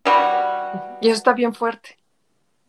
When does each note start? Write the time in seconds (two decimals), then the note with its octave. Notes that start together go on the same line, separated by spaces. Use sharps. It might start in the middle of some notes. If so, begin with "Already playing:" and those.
0.05 E3 G3 F#4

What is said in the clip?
Y eso está bien fuerte.